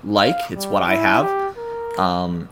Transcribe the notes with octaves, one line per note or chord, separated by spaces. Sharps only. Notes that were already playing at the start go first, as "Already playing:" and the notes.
F5
G3
E4
G4
A#4